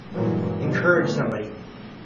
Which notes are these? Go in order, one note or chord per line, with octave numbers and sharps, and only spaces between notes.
G2 A#2 E3 F#3 G#3
B2 D3 F3 G3
G1 D3 E3 A3 B3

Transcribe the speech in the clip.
encourage somebody.